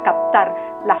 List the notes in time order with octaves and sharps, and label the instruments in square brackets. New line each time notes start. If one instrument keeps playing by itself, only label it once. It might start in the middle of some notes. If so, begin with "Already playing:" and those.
Already playing: [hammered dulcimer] B2 A3 E4 F#4
E4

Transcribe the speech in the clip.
captar las